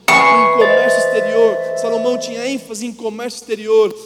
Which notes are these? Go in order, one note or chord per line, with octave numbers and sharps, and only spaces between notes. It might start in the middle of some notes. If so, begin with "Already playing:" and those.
E3 B4 G#5 C#6 C7
C5 D#5 E5 A6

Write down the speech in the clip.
com comércio exterior. Salomão tinha ênfase em comércio exterior.